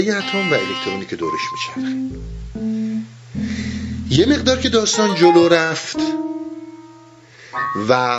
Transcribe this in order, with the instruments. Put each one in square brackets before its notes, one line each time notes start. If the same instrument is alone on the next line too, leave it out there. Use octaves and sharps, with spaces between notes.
[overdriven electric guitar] C4
[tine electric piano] C6
C4
A1
A3
[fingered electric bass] E1 G#3 A3 B3
[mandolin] A#4
D5
G#4
C#5
E5
[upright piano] D#4 E4
B5 C#6 D#6 G6 A6 A#6